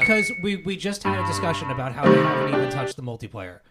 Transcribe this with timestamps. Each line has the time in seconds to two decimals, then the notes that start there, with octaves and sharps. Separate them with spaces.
0.01 C#7
1.05 G2
2.03 C3 D#3 G3 A3 C4
2.53 D4 G4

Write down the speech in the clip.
because we we just had a discussion about how they haven't even touched the multiplayer,